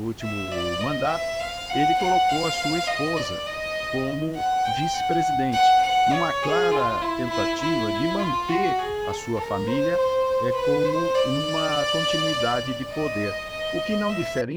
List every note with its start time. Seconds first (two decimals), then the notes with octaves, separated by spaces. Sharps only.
0.22 E5
0.52 D5
0.81 D#5
1.10 E5
1.39 F5
1.70 F#5
2.00 F#5
2.29 F5
2.87 D#5
3.17 D5
3.47 D#5
4.36 F#5
4.65 G5
4.94 F#5
5.53 F#5
5.83 F#5
6.13 C#5
6.43 G#4
6.71 F4
7.02 E4
7.31 E4
7.61 E4
8.20 F4
8.49 F#4
8.79 G#4
9.08 A4
9.37 A#4
9.67 C5
9.97 C5
10.55 B4
10.85 C5
11.15 D5
12.92 D#5
13.50 D#5
14.09 E5